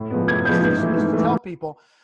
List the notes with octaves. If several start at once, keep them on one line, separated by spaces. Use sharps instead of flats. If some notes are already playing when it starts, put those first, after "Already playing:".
Already playing: A2
F3 G#3 B3
A2 G#6
F3 G#3 B3 G6
G#2
E3 A3
G#2
E3 A3